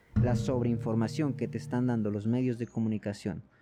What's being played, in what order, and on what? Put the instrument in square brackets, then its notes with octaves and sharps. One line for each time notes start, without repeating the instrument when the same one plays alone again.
[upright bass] A#2 D3